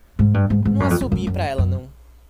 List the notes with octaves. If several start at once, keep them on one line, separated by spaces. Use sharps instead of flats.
G#2
G2
G#2
G#2
F#2
F2
F2
F#2
F#2
F#2